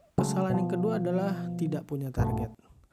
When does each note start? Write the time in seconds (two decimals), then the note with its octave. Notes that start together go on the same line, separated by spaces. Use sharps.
0.18 C#3 F#3 G#3 A3
0.50 B2 F3
2.18 A#1 G2 B2 A3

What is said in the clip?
kesalahan yang kedua adalah tidak punya target.